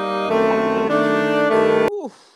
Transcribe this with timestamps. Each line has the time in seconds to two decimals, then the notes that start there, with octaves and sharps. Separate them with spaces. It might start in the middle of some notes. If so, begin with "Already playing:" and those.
Already playing: G3 A#3 D#4
0.27 F#2 D#3 A3 C4
0.88 D#3 A3 D4
1.49 G2 D#3 A3